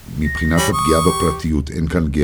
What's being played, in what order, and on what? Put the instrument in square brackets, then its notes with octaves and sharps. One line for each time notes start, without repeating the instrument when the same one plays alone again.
[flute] A#6
[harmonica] G3 C#4 B5
[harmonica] C#6 [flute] D#6
[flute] G4